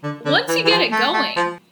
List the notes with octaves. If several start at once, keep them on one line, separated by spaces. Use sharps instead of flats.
D3
D3
E3
E3
F3
A3
A3
F3